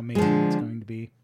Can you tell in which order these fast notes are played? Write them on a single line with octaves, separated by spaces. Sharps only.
G#3 F3 D3